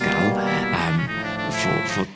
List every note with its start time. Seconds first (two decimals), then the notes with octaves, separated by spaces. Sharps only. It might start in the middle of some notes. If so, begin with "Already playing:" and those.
Already playing: B2 G3 A#3 F4
0.46 E4
0.62 E4
0.76 D#4
0.87 D4
0.97 C#4
1.07 A2 F3 A3 D#4
1.23 D4
1.37 D4
1.53 E4
1.89 D#4